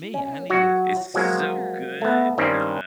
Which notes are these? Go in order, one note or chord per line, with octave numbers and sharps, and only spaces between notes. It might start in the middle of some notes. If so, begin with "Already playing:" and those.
C#4
F#3 F#4
F3 F#3 G#3 A#3
A3 B3
G2 D#3 G3 C4 C#4